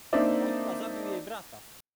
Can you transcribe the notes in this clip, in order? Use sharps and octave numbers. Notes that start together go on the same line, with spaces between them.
A#3 C4 D4 D#4 D5 E5